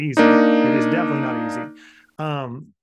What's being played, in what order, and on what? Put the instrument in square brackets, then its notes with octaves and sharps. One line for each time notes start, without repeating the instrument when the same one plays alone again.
[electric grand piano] A#3 D4 D#4